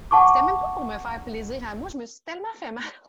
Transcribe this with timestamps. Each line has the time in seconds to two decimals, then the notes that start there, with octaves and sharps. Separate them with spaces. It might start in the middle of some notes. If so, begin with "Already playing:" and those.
0.11 F#5 A5 C#6 D6